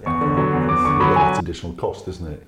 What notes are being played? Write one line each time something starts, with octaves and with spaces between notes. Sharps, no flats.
E2 C#6
D3
F#3
E2
E2 D6
D3 C#6
F#3 B5
G#5